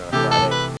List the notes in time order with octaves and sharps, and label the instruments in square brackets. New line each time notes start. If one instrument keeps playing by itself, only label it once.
[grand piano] C3 E3 A3 [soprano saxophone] G4
[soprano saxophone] A4
B4